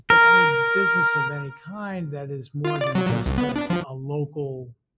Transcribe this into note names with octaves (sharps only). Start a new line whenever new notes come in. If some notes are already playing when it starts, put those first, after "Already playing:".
A#4
F4
D5
F#3
A#2
C2
B3
D4
F3